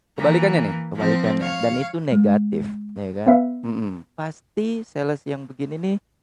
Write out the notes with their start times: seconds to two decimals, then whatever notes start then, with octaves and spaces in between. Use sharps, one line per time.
0.17 E3 A#3
0.95 F3 C4
1.40 C#5 F5
2.11 G#3
3.27 B3 B4 E5 F5